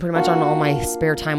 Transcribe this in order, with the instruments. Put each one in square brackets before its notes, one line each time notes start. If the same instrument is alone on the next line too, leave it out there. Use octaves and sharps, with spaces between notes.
[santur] A#3 D4 F4 [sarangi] F#4